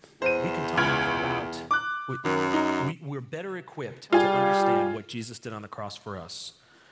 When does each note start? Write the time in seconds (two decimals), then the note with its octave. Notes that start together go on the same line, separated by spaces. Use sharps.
0.22 E2 C5 D#7
0.77 C#2 F6 G#6
1.71 D6 F#6
2.25 F#2 D#3
2.54 D#4
4.13 G3 F4 G#4